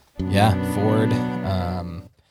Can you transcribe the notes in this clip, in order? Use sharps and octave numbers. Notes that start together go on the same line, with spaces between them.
F#2 B2 F#3 B3 D4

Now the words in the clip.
Yeah, Ford. Um,